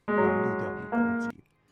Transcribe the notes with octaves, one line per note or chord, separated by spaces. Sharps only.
G#3
F#3
G#3
A#3